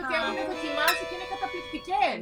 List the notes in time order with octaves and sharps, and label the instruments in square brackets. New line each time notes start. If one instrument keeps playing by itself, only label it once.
[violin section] D#4 C5 [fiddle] G#5 D6
[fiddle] B4 D5 [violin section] C5 E5
[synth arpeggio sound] E6 A#6 D#7
[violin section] C#6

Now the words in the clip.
ότι έχουν δοκιμάσει και είναι καταπληκτικές.